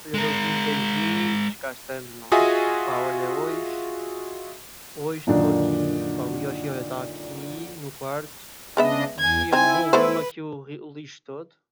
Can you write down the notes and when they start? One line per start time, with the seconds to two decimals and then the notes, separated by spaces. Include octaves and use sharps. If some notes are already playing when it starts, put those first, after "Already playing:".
0.14 G#3 A#4
2.32 F4 F#4 G#4 D#5 E5 G#5
5.27 F#2 A#2 D3 D#3 D4 D#4
8.77 C#3 G#3 B3 D4 D#5 E5
9.19 E2 G#5 G#6
9.53 C4 D#4 E4 G#5 G#6
9.93 A3 B3 B4 C5